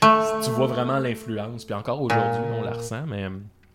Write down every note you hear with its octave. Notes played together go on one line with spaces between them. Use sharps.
A3
A#2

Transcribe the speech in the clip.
tu vois vraiment l'influence, puis encore aujourd'hui, on la ressent, mais...